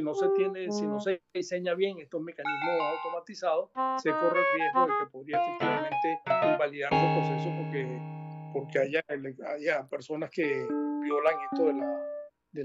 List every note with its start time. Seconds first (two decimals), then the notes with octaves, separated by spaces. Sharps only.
0.14 G4
0.67 G#3
2.45 G#5 F6 F#6 C#7 E7
2.62 G5 A5
2.79 G#5 C6
3.76 C4
4.07 D#4
4.34 C#5
4.60 G#5
4.74 C4
4.89 G#4
5.33 F4
5.60 D3 G#3 B3 D4
5.77 D#4
5.92 G#5
6.26 F#3 E5
6.42 A3 F4 D#5
6.91 D#3 C#4 G#4
10.43 A4
10.70 D4
11.11 D6
11.31 G5
11.52 C#4
11.82 D5